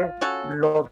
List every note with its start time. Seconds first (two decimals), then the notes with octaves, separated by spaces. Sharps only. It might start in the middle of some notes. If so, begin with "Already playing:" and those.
Already playing: F4
0.21 C#4 F#4 A4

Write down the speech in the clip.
es lo